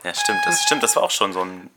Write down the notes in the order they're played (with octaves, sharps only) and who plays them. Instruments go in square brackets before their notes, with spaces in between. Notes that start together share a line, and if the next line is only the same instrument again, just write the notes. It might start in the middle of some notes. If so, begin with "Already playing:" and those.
[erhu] G#5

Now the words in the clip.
Ja, stimmt. Das stimmt. Das war auch schon so ein.